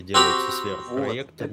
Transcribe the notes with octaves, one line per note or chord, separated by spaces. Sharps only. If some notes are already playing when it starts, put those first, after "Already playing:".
C4 F#4 G4 A#5 B5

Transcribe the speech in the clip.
делается с VR-проектами?